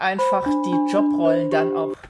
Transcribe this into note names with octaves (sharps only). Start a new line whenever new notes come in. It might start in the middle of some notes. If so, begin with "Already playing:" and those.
C5 B5
D4
D4
D4
C5
G4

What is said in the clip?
einfach die Jobrollen dann auch